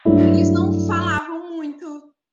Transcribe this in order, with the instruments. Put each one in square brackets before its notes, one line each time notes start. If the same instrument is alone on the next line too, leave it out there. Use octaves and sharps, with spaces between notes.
[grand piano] G2 F#3 A3 E4